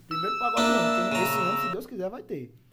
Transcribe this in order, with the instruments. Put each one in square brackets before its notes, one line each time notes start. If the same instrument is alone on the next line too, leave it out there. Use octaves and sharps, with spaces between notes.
[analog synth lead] E6
[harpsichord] A#3 D4 E4
C#3 A#5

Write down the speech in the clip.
Primeiro pagode do ano, que esse ano, se Deus quiser, vai ter.